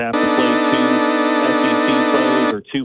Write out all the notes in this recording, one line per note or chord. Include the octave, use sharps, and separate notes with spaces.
B3 D4 D#4 A4